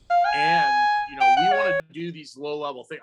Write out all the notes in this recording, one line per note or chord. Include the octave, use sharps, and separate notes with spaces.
F5
G#5
G5
F#5
C#5